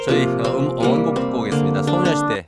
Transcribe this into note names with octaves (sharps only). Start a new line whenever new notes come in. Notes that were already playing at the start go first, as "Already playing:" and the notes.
Already playing: A#4 C5
C3 F3 A#3
C4
C3 G3 A#3
C4
D3 A#3
D4
D4